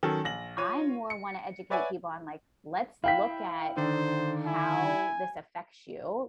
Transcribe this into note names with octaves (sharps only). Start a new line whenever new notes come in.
D#3 F#3 C#4 A4
A#1 A#6 F#7
F4 C#5 D#7
C#7
B4 C#5 D5 E5 F#5 G#5
E4 F5 G5 B6
D3 D#3 D4 C5
E4 G#5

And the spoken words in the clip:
I more want to educate people on like, let's look at how this affects you.